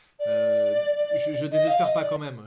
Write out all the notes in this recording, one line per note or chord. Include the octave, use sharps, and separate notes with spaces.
D5
D#5
F5
D#5
D5